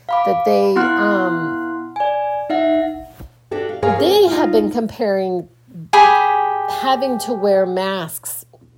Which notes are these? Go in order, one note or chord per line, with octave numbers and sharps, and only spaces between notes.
F5 B5 D6
B3 E4 F#5 C6 F6 F#6
D5 G#5
D#4 E5 F#5
D4 F#4 G4 A4
F5
G#4 A#4 C#5 F5 G#5
C4 G4
G#5
D#4 F4
G4 G#4 G#5 B5